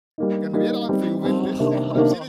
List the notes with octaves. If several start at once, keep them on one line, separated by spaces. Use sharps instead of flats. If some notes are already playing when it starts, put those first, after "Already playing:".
G3 A#3 D#4
G3 A#3 D#4
G3 C4 D#4
G3 C4 D#4
C3 D#3 A#3 D4
C3 D#3 A#3 D4